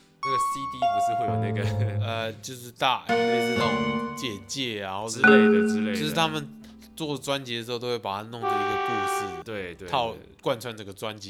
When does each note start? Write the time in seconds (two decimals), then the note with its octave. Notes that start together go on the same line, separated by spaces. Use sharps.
0.23 C#6
0.82 F5
1.28 A2
1.64 G#2
3.09 A#3 F4 D5 F#5
3.56 D2 G#2 C#5 D5 C6
5.24 A3 G#4
8.43 F#4 G4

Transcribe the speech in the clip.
那个 CD 不是会有那个 呃，就是大类似那种简介啊，之类的之类的，就是他们做专辑的时候都会把它弄成一个故事，对对套贯穿整个专辑。